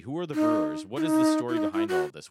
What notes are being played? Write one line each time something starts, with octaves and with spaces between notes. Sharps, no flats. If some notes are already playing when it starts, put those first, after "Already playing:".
D#4
E4
D#4
E4
D#4
E4
F#4